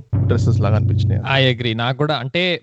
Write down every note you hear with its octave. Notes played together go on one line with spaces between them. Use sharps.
G2 B2 E3 C#4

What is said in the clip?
dresses లాగా అనిపించినాయి ఐ అగ్రి నాకు కూడా అంటే